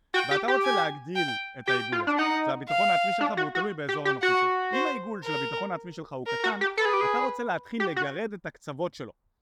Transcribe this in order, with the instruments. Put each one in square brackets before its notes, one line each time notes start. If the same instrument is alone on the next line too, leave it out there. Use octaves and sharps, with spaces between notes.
[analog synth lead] F#4 [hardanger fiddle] G5
[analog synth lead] G4
G4
[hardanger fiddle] G#5
G5
[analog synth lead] G4 [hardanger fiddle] G5
[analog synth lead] F4
D4
[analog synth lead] D#4 [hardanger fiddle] F#5
[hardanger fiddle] F5
[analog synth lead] D4
F#4
F#4
G4
G4
[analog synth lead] F#4 [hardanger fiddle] F#5
[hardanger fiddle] C5
A#4
A#4
[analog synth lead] F#4
G4
[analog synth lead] A4 [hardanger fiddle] B4
[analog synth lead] G#4
G4
G#4
G4
F#4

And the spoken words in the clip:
ואתה רוצה להגדיל את העיגול הזה. זה הביטחון העצמי שלך והוא תלוי באזור הנוחות שלך. אם העיגול של הביטחון העצמי שלך הוא קטן, אתה רוצה להתחיל לגרד את הקצוות שלו.